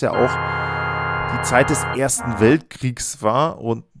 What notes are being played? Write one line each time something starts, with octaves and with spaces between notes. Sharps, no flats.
F2 B2 D#3 G#4 C6 F6
E2 A#3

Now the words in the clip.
ja auch die Zeit des Ersten Weltkriegs war und